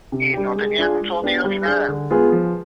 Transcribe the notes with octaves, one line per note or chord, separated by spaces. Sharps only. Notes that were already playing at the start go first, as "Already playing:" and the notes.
C3
G3 D4 G4
G#3
D4 F4 G#4
G#3
B3 D4 G4
G3
D4 G#4
D3
G#3 B3 F4 G#4
F3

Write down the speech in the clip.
y no tenían sonido ni nada.